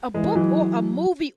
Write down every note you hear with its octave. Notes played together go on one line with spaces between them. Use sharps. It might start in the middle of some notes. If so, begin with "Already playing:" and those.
E3 G#3
E3 F#3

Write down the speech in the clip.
a book or a movie